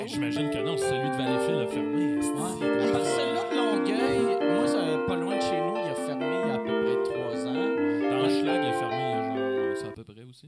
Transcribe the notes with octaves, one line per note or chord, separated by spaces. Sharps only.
D4
A4 E5
G4
C5 G5
C4
G4 A#4 D5 A5
A3
D4 A4
D4
F4 A4
A3
D4 G4 A#4 D5
A#3
F4 A#4 E5
A#3
D4 F4 A#4
C4
E4 G4 A#4 F5
A#3
D4 F4 A#4 D5
C4
F4 A#4
C4
F4 A4 D5 G5
F4
A4 D5 A5
C4
F4 A#4 E5
A3
E4 G4 A#4
F4
A4 D5
C4
E4 A#4
D4
G4 D5 F5
D4
A4 C5 G5
F4
A4 E5 G5
C4
G4 C5
E4